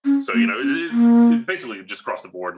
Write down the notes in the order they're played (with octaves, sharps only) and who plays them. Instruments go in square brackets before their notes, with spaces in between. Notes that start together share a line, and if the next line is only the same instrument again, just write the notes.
[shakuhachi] C#4
A#3
C#4
A#3